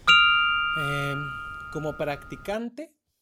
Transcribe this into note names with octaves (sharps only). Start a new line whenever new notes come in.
D#6 F6 D7 F7